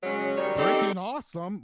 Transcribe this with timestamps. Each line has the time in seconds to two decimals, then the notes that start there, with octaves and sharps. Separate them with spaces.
0.03 C#3 F#3 G#3 C#4
0.35 D#3 G3 C#5
0.56 C4 D#4 G4 A4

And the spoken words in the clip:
Freaking awesome.